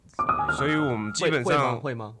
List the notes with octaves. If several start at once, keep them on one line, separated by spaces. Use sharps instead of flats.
D6
D#6
G#5
F6
E6